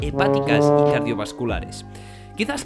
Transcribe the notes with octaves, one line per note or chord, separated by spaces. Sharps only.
C#3
D3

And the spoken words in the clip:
hepáticas y cardiovasculares. Quizás